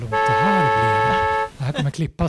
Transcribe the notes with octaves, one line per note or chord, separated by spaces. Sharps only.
A4 C#5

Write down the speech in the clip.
långt det här blev. Det här kommer klippa